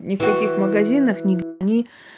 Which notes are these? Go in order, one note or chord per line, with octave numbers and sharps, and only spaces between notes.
E3 F#4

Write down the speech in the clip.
Ни в каких магазинах, нигде они